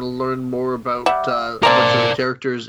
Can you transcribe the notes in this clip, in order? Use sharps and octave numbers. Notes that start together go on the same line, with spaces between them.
G3 E5 F#5
A#3 C4 D4 A#4 D5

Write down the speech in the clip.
to learn more about uh, a bunch of the characters